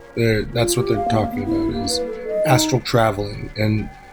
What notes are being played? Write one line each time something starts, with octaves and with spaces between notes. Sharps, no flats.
F4
G4
F5
A#3
B3
E4
A#3
B4
A4
D#5
D#4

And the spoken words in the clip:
They're, that's what they're talking about is astral traveling, and